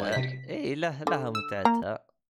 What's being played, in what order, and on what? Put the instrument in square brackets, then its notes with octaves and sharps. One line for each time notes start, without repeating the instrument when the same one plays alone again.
[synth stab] C3 B6
[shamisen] D3
[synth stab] E6
[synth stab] A#3 [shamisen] A#5